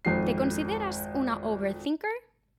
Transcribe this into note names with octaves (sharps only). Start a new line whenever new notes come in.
G#1 F2 C7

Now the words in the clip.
¿te consideras una overthinker?